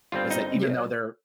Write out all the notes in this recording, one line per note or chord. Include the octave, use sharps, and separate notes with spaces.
G1 G2 G3 C4 F4
D#4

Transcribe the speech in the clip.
is that even yeah. though they're